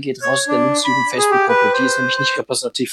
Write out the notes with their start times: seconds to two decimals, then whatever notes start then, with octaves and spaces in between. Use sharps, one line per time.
0.22 C#5
0.48 D4
0.85 B5
1.18 G#4
1.31 G4
1.49 B4
1.73 C5
2.17 C5